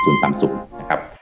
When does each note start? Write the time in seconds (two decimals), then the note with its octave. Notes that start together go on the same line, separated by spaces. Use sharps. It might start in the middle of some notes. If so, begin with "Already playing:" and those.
Already playing: C6
0.30 G#3 C4 F4
0.68 A#3 C#4 F4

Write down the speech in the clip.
2030 นะครับ